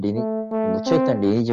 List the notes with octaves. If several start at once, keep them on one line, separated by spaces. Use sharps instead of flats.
A3
A3
C4